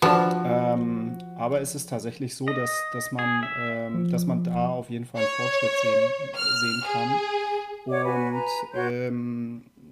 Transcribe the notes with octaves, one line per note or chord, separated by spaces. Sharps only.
F3 D4 F#4 B4
D#5
G#4
E5
F3
C#5
F6
G#4
C#5 D5 F#5 D6
F#4 B4 G#5
B4 G#5 A#5
F#4 C#5 C6 G6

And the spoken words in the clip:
Ähm, aber es ist tatsächlich so, dass, dass, man, ähm, dass man da auf jeden Fall einen Fortschritt sehen, sehen kann. Und ähm,